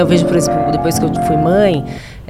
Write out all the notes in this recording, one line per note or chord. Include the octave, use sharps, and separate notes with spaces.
F1 F2 D3 F3 C#5
D5
C#5
D5
F5
F#5
G#5
F1 F2 D3 F3 F#5
F5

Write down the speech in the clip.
Eu vejo, por exemplo, depois que eu fui mãe,